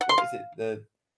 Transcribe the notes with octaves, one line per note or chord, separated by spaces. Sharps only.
F#5
C6
F5